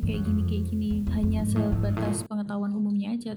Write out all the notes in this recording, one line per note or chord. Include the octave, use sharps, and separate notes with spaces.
G2
F#2
F2
E2
E2
F2
G#2
A2
G#2
G2
A2
A#2